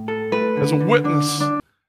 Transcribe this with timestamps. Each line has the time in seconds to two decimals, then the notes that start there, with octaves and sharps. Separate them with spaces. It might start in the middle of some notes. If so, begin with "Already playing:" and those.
Already playing: A2
0.08 A4
0.32 A3 B4
0.57 D3
0.80 D3
1.04 D3 D4
1.28 D3
1.40 D4